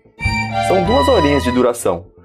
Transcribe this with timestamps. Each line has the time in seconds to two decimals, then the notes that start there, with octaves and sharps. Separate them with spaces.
0.21 C#2 A2 G5 A#5 D7
0.52 D5 F5 G5
0.86 E2 D#5 B5